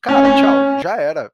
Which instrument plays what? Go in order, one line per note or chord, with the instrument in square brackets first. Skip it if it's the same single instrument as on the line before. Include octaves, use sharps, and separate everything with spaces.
[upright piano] C#4
C#4